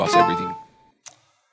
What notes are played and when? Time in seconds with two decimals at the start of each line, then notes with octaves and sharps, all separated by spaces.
0.06 G#4
0.13 F4
0.20 A4